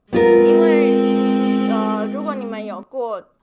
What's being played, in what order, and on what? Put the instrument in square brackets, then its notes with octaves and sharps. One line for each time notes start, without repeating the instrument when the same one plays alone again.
[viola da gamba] G#3 C4 [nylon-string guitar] B3 F4 A#4